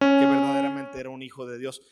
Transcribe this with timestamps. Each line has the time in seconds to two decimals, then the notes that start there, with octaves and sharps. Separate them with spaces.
0.01 C#4